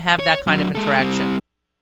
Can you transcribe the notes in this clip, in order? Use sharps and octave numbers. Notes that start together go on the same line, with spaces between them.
C#5
F#3 D4
G#3 A4
G3 C4